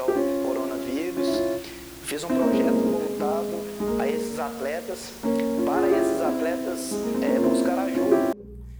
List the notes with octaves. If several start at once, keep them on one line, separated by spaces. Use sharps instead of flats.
G4
C#4 F4
C#4 F4
E4
C#4 F4
C4 E4
A#3 C#4
G#3 C4
A#3
G#3
G#3
G#3
G#3
A#3
A#3 C#4
C#4 F4
F4 G#4
F4
E4 G4
F4
C4 E4
G#3
A#3
C4
A#3 C#4
F4
C4 E4
C#4 F4
E4 G4